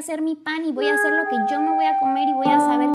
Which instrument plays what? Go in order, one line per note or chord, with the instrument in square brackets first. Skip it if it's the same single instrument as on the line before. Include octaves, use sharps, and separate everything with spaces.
[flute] G#4
G5
[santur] D4